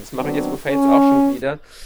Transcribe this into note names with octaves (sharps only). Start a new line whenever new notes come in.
D#3 F#3 B3 C4 D4
C#4